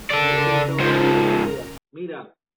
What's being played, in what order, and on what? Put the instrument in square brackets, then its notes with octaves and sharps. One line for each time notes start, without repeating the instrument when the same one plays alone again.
[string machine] C#3 A#4 A#5 [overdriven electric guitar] A4 D5
[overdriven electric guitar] G#2 F3